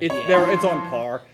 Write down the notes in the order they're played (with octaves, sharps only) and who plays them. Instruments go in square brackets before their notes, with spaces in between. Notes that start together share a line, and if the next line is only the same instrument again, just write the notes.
[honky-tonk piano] C#5
[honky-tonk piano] E3 F3 F4 [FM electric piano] C6